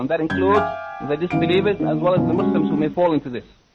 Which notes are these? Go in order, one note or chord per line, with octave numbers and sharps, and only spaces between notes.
F#2 G6 G#6
E5 F5 G5 G#5 D6 F6
G1 E3 F5 D7
D#3 A#3
F#2 B2 E3 F3 C#4
G3 G#3 C#4 F#4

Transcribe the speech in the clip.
And that includes the disbelievers as well as the Muslims who may fall into this.